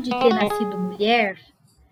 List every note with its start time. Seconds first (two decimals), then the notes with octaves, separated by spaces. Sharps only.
0.11 B3
0.21 C4
0.31 F#4
0.41 G#3
0.50 G#4